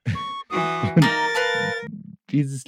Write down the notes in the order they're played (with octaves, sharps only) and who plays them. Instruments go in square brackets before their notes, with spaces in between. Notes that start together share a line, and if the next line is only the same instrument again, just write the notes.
[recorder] C#6
[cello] E3 F#4 [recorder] D#6
[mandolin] A#3 D#4 [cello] A#4 [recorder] A6
[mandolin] B4 F5 A5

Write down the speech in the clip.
Und dieses